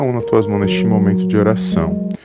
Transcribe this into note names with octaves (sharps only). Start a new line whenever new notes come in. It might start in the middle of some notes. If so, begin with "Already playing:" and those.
A#4
F#3
G#3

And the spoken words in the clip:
um nas tuas mãos neste momento de oração.